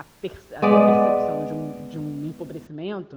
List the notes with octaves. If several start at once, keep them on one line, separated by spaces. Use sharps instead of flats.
G#3 B3 D5